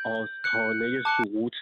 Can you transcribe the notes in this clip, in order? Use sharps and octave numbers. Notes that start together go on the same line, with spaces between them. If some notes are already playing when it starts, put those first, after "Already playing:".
Already playing: G6 D7 F#7
F#6 C#7 F#7
A5 D6 F#6 C#7